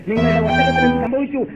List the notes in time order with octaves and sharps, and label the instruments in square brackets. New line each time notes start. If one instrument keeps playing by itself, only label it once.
[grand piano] E2 [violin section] E5
[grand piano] E2 [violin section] G5
[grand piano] B3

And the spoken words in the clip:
നിങ്ങളുടെ ഒട്ടകത്തിന് എന്ത് സംഭവിച്ചു?